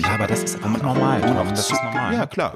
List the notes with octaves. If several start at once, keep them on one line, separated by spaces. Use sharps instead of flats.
G#5 D#6 G#6 B6 C7 E7
F3 G3 A3
D3 D#3 G3 A3 E4 C5
D4 F4 G4 D#5 F#5 A5
E5 G5 C6 E6 C7 C#7
G#5 F6 G#6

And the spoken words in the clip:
Klar, aber das ist auch normal. Wo man auch das ist normal. Ja, klar.